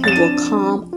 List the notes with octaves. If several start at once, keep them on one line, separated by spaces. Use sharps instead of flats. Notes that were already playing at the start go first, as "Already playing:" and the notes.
A6 D#7 E7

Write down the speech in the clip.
He will calm